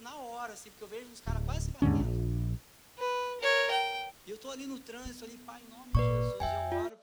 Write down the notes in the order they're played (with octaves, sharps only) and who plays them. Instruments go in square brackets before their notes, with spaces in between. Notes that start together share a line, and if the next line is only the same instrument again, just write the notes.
[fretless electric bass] D1
D#2 G#2 D3 C#4
A#1
[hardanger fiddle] B4
A#4 C#5
G5
[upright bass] B3
[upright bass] G#1 A#2 [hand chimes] B4 D5 C#6
[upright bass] F2 A3 [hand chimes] E5 G5 G#5
[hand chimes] F4